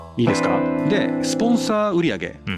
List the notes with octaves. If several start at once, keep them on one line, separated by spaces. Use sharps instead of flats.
E3 C4 D4 B4 C5